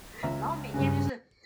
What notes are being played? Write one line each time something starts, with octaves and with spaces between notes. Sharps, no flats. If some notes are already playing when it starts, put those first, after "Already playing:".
C#2 E5 A#5
G2 C#3 C#4